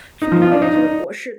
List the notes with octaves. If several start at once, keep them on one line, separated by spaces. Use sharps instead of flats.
D#4
F3
F4
D4
D#4